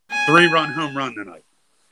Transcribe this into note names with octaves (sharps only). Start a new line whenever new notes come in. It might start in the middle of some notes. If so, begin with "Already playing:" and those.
G#5